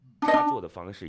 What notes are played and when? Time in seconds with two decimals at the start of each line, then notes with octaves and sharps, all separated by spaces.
0.22 D4
0.28 D#5
0.34 D4